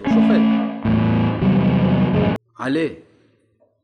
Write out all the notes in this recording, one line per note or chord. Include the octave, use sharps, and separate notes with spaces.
A3 C#4
E2 A2
E2 C3 F#3 G3
A1 F#2 C#3 G#3